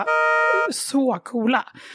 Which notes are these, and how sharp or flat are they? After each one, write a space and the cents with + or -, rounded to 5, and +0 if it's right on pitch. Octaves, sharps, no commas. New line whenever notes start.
A#4 +0 D#5 +0